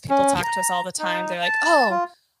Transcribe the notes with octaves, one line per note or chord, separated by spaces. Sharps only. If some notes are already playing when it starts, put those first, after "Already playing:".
C#4
A#5
D#4
A5
F4